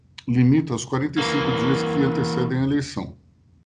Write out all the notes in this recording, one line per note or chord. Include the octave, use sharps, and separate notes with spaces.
E3 A#3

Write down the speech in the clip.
limita aos 45 dias que antecedem a eleição.